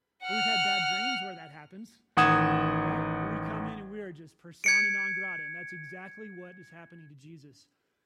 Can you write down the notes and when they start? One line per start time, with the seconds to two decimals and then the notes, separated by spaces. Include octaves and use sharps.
0.24 F#5 F6
2.17 A1 D#3 F#5 D#6 G#6 E7
4.64 G#6 C#7 D7